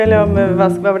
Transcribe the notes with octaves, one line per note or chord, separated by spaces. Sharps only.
F#2
E3
F2
A#2
F3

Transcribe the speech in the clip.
eller om, hva, hva, var